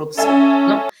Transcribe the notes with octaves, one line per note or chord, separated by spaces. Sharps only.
C#4 A4 E5 G#5